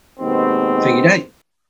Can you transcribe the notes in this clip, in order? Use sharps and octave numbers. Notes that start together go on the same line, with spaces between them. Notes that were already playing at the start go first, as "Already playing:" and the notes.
D#2 B2 D#3 G#3 C4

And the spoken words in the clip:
seguirá ahí,